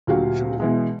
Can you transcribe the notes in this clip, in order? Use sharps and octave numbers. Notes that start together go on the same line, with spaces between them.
D2 A#2 F#3 F#4 G4 F5
B2 E3 G#3